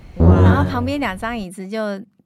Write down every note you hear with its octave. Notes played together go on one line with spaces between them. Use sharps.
E2
F#2